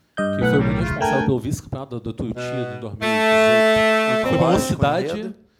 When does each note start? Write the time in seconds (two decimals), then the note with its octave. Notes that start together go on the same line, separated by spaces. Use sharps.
0.17 G2 D#5 G6
0.41 B1 A2 B4 F#5
0.58 D#3 F#3 G3
0.81 C#3 A3 F4
1.01 A3 D4 A#4 G5 G#5
2.36 B2
3.02 A3
4.25 C4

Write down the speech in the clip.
que foi o grande responsável pelo vice-campeonato do, Tuiuti em 2018, foi para a Antológico, Mocidade, enredo.